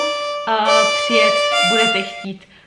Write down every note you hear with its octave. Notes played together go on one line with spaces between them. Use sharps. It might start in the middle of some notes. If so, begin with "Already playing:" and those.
Already playing: D5
D5
D5
F5